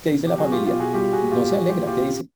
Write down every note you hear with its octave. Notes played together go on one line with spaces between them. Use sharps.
B2
G4
F#3 F#4 G#4
F4 G4
B2 F4 G4
F#4 G#4
G3 F4 G4
F#4 G#4
A#2
F4 G4
G3 F#4 G#4
F4 G4
A#2
F4 G4